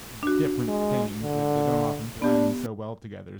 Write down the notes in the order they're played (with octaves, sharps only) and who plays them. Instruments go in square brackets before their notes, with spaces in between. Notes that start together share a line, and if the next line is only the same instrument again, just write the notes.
[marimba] D4 F#4
[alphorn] G#3
D3
[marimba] B3 G4 [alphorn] D4